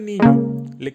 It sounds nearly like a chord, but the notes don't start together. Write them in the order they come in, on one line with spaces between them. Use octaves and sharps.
G#3 A#3 C#3